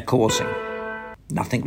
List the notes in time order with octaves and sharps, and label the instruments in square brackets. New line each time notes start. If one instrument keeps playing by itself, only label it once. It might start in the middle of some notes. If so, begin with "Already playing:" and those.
[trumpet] A3 [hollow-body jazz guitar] B4